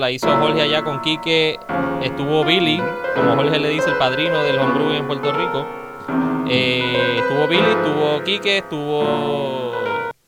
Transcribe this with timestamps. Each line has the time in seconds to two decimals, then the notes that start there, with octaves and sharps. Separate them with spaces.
0.22 A#2 F#3 A3 E4
1.69 D#2 C#3 F3
2.42 F4
2.79 B4
3.04 C5
3.15 E2 C#3 E3 A3 B4
3.79 C5
3.88 B4
4.25 C5
4.35 B4
4.45 C5
4.61 C#2 B2 G#3 B4
5.23 A4
5.34 A#4
6.08 E2 C3 D#3
6.81 B4
6.94 C5
6.99 B4
7.17 B4
7.36 B4
7.54 G#2 F3 A3 B4
9.00 A#2 F#3 A3
9.73 B4
9.86 A#4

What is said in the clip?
la hizo Jorge allá con Quique. Estuvo Billy, como Jorge le dice, el padrino del homebrewing en Puerto Rico. Eh, estuvo Billy, estuvo Quique, estuvo